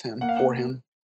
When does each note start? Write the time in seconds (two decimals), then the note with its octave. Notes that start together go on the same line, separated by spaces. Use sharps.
0.21 A#3 F#5
0.29 F5
0.37 F#5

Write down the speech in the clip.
him, for him.